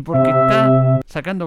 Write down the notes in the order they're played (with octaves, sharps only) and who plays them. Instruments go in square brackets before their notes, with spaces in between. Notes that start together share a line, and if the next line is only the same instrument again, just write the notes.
[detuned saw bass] C3 [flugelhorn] E5